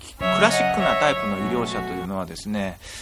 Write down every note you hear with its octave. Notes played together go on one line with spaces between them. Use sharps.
C#3 F#3 C#4 C#5 E5
D#5 F#5
C#5 E5
B2 F#3 A3 C#4 F#4
F#4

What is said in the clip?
クラシックなタイプの医療者というのはですね、